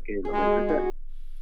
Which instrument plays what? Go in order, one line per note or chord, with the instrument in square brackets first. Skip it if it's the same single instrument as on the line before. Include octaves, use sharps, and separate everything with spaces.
[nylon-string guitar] G#4
[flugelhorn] G#3 [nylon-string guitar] F#4
[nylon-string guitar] F#4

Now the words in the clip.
que es los empresarios.